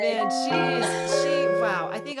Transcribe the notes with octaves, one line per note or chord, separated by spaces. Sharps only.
C4 F5 F#5 C#6
E3 F4 C5
G#4 C#5 D5